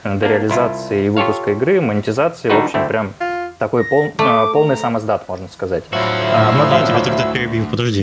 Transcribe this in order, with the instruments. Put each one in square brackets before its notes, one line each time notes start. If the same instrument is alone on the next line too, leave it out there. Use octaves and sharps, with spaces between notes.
[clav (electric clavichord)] A#3 D4
C2 E4 F4
F4 G4 A4 C#5 F5
D3 G3 D4 D#4 F#4 B4
D2 A3 C4 E4
[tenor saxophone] F4
[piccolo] A#6
[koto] A3 [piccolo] D6
[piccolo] A#5
[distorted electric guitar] D2 F#4 [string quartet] A2 C6 [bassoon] F3 [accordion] F#3 E4 E6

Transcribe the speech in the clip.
до реализации и выпуска игры, монетизации, в общем, прям такой пол, э, полный самоздат, можно сказать. А Можно потом... я тебя тогда перебью? Подожди.